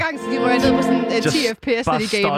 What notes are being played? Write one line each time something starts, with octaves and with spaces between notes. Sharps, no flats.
F3 A3 C4 F4 A#4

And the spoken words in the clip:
gang, så de rører ned på sådan uh, 10 FPS, når bare de gamer.